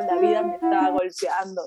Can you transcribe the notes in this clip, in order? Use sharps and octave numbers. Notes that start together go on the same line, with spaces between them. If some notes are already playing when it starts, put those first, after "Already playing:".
Already playing: F5
F4
F#4
F4
E4 F#5
D4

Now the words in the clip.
la vida me está golpeando